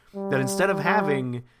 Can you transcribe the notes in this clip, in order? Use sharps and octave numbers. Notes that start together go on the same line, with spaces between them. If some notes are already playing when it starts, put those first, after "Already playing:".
G3
G3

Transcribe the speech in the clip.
That instead of having